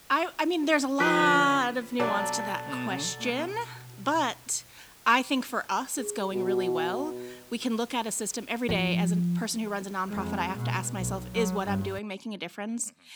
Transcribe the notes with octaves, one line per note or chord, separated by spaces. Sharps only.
F3 G4 G#4 B4
D3 C#4
B2 F#3 D4 A4 D5
G#4
B2 F#4
F3
F2 G#3
B2
B1
F#3
G2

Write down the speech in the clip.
I, I mean, there's a lot of nuance to that mm-hmm, mm-hmm. question, but I think for us, it's going really well. We can look at a system every day as a person who runs a nonprofit. I have to ask myself, is what I'm doing making a difference?